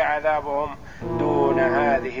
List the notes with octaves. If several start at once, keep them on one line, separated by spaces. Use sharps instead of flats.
A#2 E3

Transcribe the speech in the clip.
عذابهم دون هذه